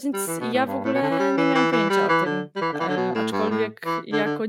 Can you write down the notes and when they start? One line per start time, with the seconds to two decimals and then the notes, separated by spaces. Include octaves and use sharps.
0.14 G3
0.27 E3
0.41 B2
0.53 A2
0.67 G2
0.84 A2
0.94 B2
1.02 D3
1.11 E3
1.19 G3
1.37 E3
1.55 E3
1.72 E3
1.90 G3
2.09 E3
2.26 D3
2.56 G3
2.61 E3
2.73 D3
2.80 E3
2.89 D3
2.97 B2
3.15 A2
3.32 G2
3.50 A2
3.86 E3
4.12 D3
4.25 D3